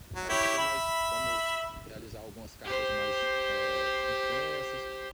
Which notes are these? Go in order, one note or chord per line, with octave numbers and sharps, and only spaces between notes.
F#3
E4 G4 C#5
E5 B5
G4 C5